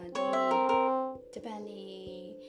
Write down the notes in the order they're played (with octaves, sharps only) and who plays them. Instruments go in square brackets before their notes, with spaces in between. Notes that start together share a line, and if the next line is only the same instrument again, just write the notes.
[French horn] C4 [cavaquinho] C#5
[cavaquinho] E5
A#4
A#4